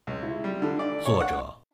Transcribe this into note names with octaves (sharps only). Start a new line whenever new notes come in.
C#2
E4
G3
D3
D5
C#5
F#5